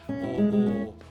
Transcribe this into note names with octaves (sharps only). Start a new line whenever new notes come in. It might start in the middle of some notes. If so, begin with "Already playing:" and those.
C#4
E4
G#3
G#3
C#4